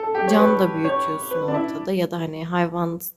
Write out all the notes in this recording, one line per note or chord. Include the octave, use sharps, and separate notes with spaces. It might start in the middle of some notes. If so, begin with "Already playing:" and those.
Already playing: A4
G4
C#5
B4
C#5
B4
D4
E4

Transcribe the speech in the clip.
can da büyütüyorsun ortada ya da hani hayvan